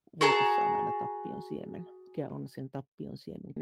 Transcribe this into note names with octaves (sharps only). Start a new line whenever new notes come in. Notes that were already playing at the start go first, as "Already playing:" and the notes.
F#4 G#4 A5 A#5